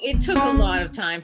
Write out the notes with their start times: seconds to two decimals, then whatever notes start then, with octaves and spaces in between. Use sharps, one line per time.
0.13 B3
0.36 C#4
0.57 C#4
0.78 C#4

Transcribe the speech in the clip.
it took a lot of time